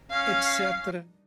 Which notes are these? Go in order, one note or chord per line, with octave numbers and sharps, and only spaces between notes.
C#4 F5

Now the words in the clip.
etc.,